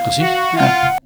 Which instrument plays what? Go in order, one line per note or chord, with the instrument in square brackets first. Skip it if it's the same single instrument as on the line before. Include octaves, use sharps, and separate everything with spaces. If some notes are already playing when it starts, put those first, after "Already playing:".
Already playing: [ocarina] F5
[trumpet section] F#4
[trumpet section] F4 [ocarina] F#5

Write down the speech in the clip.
precies. Ja.